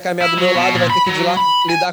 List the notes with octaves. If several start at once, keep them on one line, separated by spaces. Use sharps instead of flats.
E4
F#3
B2
A#2
B5
F#3
B5
G#5